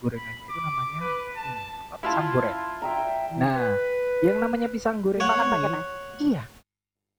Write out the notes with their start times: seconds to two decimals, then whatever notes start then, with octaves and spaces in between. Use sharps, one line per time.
0.16 B5
0.50 D6
1.00 B4
1.36 A5
2.03 E4 F4 A5
2.82 E5 G5 A#5
3.56 B4
5.20 C#5 F#5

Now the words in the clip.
gorengannya itu namanya ini apa pisang goreng. Hmm. Nah, yang namanya pisang goreng Dimakan ini pakai nasi. Iya.